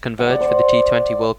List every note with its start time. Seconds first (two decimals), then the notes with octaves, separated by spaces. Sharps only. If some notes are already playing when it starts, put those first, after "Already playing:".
0.19 F#5
0.30 D5
0.41 C5